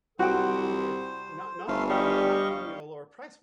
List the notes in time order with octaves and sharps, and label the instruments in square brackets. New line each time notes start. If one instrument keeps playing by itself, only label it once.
[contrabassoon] C2 [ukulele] F#4 G5 [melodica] C5
[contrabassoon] G1 [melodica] A3 F5 C6
[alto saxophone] G3 [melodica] D#5 F5 C#6